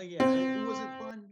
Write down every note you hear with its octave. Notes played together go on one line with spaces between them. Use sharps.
C4